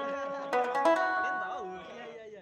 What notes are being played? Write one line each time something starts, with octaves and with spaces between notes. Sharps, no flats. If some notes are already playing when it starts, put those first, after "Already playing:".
Already playing: C#4
B3
B3
C#4
E4
F#4